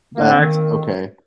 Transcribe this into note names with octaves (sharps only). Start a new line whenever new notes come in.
A#3
C4
D#3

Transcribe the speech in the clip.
Facts. Okay.